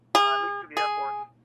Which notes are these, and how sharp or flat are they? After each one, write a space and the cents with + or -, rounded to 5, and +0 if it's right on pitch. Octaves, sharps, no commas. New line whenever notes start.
G#4 -40
G#4 +0